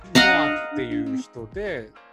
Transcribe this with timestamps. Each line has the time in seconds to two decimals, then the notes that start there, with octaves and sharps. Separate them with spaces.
0.15 D#5 F5 F#5 A#5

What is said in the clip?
ノアっていう人で、